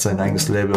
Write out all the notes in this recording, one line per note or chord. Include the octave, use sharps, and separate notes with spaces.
F#3
G3
C#4
D#3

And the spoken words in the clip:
sein eigenes Label